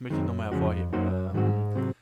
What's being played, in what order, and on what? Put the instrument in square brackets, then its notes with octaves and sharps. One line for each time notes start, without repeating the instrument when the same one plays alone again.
[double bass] F#2 [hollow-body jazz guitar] D#3 G#3 C4 D#4
[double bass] F2 [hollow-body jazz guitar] C#3 F3 G#3 C#4 F#4
[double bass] F#2 [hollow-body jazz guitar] A#3 D#4 F#4 C5
[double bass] G#2 [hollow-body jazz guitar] D#3 F#3 C4 F#4
[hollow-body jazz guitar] C3 F#3 C4